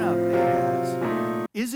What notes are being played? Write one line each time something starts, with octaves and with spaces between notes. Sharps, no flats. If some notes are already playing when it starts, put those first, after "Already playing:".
Already playing: A2 F3 C4
C3 F#3 C4 F4
A#2 A3 D#4